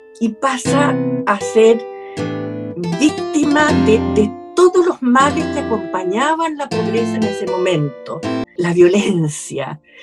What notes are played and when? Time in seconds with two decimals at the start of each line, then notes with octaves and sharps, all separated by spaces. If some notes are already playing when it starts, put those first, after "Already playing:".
Already playing: A4
0.65 C3 E3 B3
1.41 G4 B4
2.17 A2 E3 B3 D4
2.84 A4
2.92 E4 G4
3.09 G4
3.18 F4
3.43 E4
3.51 F4
3.59 E4
3.68 F2 C3 G3 D4 F4
5.20 F2 D3 G3 D4 G4
5.30 F4
5.40 E4 G4
6.71 A2 F3 A3 F4 A4
6.85 G4
6.97 F4 A4
7.22 G4 B4
7.47 B4 D5
8.23 A2 G3 C4 E4